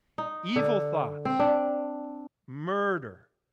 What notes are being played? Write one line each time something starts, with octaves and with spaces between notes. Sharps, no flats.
D#4
D3
C4
D4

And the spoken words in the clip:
evil thoughts, murder,